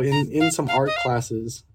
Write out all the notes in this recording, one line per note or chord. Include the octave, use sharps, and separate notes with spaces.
A#5
F5
F5
D#5
F5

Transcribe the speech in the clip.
in, in some art classes